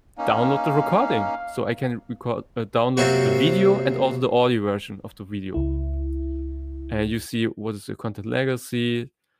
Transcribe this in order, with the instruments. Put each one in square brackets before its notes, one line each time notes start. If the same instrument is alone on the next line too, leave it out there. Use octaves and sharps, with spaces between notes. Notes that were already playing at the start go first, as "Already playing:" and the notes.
[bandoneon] A#3 C#4 D#4 [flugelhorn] F5
[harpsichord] F#2 C3 A#3 C4 F#4 C#6
[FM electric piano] C#2 E4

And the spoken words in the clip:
download the recording. So I can record, uh, download the video and also the audio version of the video. And you see what is the content legacy.